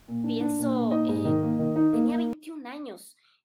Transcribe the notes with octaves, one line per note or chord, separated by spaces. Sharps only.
A#2
D4
D4
A#2
A#2
D#4 D#5
G#2
D#3
A#3
D#3
D#4
A#3
A#3